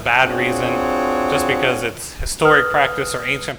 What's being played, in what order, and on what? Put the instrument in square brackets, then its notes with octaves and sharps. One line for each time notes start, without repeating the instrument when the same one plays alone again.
[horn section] C4 D4 F4 F#4 G#4 C#5
[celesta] B4 D#6 F6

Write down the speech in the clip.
bad reason. Just because it's historic practice or ancient